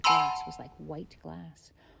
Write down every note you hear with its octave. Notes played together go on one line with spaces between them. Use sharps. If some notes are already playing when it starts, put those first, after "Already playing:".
F#5 G#5 A5 B5 C6 E6